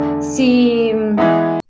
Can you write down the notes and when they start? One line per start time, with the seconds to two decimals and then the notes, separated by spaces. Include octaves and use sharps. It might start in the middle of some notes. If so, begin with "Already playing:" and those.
Already playing: E2 D3 A3 D4
1.17 E3 G#3 B3 E4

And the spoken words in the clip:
si,